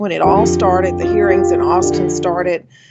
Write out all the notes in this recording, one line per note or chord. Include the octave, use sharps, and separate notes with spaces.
F2 D3 F3 G4
F4
G4
F4
F4
D3 F3 G4